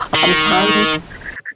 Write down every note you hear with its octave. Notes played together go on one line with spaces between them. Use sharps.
D#3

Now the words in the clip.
compounds